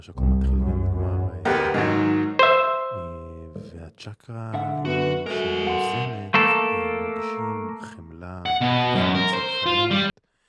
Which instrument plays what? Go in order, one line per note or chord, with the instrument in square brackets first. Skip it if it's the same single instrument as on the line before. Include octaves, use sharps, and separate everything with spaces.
[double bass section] C2
F#2
F#2
[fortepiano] D2 B3 B4 [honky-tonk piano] G4 A#4
[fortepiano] G#2 D#3 F#3 [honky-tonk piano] D#4
[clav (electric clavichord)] C5 E5
[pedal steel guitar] D3 E5 F#5
[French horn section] B3 [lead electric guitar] F#4
[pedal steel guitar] G#3 [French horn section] B3 F#4 A4 [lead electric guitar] A#4 E5
[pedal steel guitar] F#5 C6
[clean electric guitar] A3 A#3 A4
[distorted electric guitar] F#5
B2
F#2
A#4
C5
F4
G3